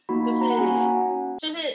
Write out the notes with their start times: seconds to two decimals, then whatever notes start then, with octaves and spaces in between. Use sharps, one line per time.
0.09 A#3 D#4 F#4 B5
0.25 B5
0.41 A#5
0.50 F#5
0.58 A#3 C#4 F#4 G#5